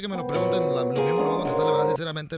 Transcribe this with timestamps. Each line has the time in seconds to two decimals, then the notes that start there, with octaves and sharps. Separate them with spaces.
0.12 B3 C5 G5
0.34 A#2 F#3
0.96 A#3 F4 G4 G#4 A#5
1.18 D3 G#3 C#4
1.45 G#2 G#3 F#4 A#4 C5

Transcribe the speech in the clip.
que me lo pregunten, la- lo mismo le voy a contestar, la verdad, sinceramente,